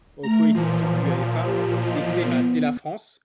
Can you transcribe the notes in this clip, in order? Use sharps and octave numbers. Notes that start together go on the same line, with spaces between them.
A3 A#5
A#2 E3 F3
G4
D#5
B3